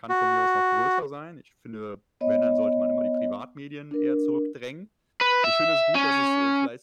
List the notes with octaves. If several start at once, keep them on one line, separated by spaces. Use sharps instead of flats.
F#4
B3 C#5 D#5
D4 A#4
B4
E5
C#4